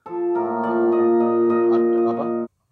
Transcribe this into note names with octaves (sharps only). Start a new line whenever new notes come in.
F3 A4
A#3 A#4
F3 D5
A#2 D#5
A#2 D#5
A#2 D#5
A#2
D#5
A#2
D#5